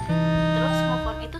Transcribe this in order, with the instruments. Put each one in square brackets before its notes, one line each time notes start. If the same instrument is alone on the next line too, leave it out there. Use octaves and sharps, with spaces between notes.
[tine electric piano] E3 [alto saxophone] D#4